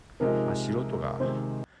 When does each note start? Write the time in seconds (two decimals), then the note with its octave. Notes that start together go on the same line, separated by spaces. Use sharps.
0.20 C3 F3 G#3 D#4 A#4
1.20 C3 D#3 G#3 C5